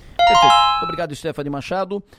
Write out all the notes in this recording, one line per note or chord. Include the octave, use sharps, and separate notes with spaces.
F5
A#5
C6
G#5
E6